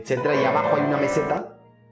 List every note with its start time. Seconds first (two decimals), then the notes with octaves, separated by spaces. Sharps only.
0.17 B4
0.25 C5
0.33 A2 E3 G3 A#3 D4 B4 C#5
0.64 C5 D5
0.79 E5 F#5
0.94 F2 D3 G3